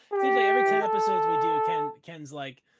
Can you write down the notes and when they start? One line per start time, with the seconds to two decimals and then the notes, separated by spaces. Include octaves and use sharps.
0.13 G4
0.82 A4